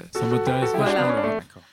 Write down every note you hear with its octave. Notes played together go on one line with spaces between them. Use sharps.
F#4 A4
F#4 A4
G4 B4
F#4 A4
E4 G4
D4 F#4
B3 D4
C#4
D4
A3